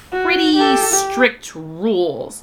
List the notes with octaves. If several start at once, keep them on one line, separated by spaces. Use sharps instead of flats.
F#4
G4 A4
G4